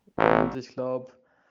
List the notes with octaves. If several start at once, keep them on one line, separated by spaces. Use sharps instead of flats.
A1